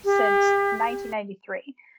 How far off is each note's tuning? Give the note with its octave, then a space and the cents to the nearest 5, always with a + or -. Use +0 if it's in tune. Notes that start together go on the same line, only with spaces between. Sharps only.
G4 +35